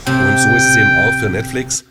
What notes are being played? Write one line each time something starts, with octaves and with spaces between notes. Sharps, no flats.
C3 G5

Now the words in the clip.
und so ist es eben auch für Netflix.